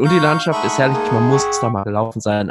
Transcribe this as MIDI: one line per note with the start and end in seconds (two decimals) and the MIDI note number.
0.05 0.47 77
0.05 0.38 82
0.05 0.36 85
0.05 0.47 91
0.51 1.40 56
0.51 1.40 57
0.51 1.40 63
0.51 0.78 76
0.51 1.18 78
0.51 0.78 83
0.51 0.78 85
0.51 1.18 87
0.93 1.16 58
0.93 1.61 68
1.31 1.69 76
1.31 1.61 78
1.31 1.69 79
1.31 1.69 85